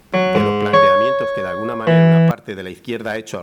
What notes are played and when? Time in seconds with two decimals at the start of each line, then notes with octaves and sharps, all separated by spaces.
0.14 F#3
0.35 G#2
0.74 C#5
1.87 E3